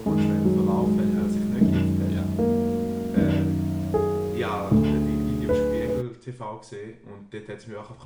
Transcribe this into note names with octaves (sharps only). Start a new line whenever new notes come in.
F#2 D#3 G#3
F#3
G#3
F#2 D#3
A#3
F#2 D#3
G#4
D2 D3
B4
B4